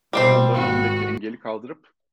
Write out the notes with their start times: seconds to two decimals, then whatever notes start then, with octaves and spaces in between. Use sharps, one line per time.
0.13 B2 G3 C4 C5
0.54 G#1 F#4